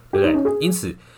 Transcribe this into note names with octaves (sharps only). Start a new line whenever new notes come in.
G4
D#4
C#4
G#4